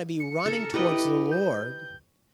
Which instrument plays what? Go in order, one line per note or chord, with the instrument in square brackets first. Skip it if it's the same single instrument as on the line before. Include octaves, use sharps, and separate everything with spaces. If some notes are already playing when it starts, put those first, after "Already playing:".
[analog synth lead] C#7
[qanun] A4 A#4
[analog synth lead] E4 [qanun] G4 B4 D#5
[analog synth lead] G6